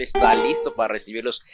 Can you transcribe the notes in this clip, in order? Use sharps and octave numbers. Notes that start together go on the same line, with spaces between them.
G4
A5
A#4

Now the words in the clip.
está listo para recibirlos